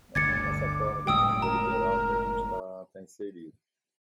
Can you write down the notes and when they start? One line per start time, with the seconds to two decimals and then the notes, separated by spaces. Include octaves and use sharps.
0.15 G1 D2 D3 D6 G#6 A6 C#7
1.07 F#1 A2 G#3 G5 D#6 E6
1.42 A#4 A#5